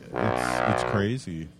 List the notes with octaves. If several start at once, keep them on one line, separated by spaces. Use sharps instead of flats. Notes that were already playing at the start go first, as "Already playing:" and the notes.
B1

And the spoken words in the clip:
it's it's crazy.